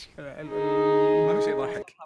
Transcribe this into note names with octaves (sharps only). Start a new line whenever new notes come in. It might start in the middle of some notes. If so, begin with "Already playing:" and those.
D#4 G#4